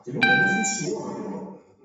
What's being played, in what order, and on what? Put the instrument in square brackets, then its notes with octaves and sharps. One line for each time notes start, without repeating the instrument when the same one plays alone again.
[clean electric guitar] G5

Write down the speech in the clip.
Entendeu? Não funciona, irmão.